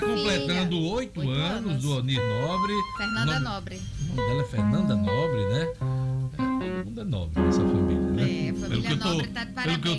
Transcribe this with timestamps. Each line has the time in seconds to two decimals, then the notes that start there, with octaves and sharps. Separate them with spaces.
0.02 G#4
2.16 B4
2.52 C6
2.98 F6
4.18 B4
4.58 G#3
5.07 B4
5.81 C3
6.39 C4
6.61 F#3
7.36 F#3 G3 C4 D#4 F4 G#4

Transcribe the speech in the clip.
completando oito anos, anos, do Onir Nobre. Fernanda nome, Nobre. O nome dela é Fernanda Nobre, né? É, todo mundo é nobre nessa família, né? É, a família Nobre tô, tá de parabéns Pelo